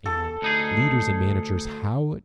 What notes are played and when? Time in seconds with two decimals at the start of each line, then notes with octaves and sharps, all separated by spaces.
0.06 A4
0.42 D2 D#4 G#4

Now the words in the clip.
and leaders and managers how